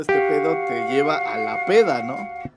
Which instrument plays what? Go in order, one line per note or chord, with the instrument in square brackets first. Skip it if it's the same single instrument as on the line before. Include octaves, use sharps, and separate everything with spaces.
[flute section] F#4 F5 F#5 [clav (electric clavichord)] G4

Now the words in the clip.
este pedo te lleva a la peda, ¿no?